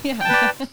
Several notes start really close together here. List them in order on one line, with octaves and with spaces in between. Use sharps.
G5 A5 B4 D5